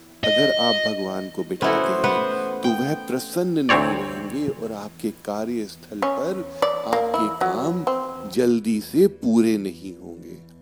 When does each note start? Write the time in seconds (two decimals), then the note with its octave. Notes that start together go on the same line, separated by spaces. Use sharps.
0.24 D#5
1.62 A3 B3 C#4 E4 F#4 C5
2.04 B3 B4 F#5
2.64 G5
3.69 D2 E3 C4 C#5 D5
6.02 C#4
6.62 D5
6.93 A#3
7.14 E4
7.41 F#3
7.87 C4